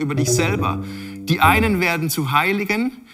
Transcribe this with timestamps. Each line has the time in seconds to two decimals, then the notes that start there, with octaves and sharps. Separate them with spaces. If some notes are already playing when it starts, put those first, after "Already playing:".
0.17 B2
0.27 B2
0.38 A2
0.48 G2
0.59 G2
1.44 F#2
1.55 E2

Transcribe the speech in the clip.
über dich selber. Die einen werden zu Heiligen,